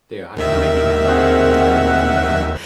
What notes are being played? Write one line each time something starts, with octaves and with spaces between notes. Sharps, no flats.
D#2 D#3 A#4 E5
C4 F#4 G#4 F#5